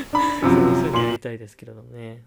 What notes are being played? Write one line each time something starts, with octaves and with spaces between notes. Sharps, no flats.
D4 B5
F#2 C3 F3 F#3
A#2 C6 F#7